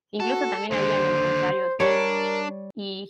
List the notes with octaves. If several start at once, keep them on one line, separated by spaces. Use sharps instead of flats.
F#4 A4
D#2 D3 C5
G3 D4 A#4 C#5